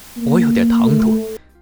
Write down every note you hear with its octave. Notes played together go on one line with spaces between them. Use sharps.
A#3
A3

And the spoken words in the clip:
我有点唐突，